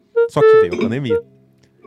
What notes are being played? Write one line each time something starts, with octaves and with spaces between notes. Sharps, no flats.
A#4
A4
A#4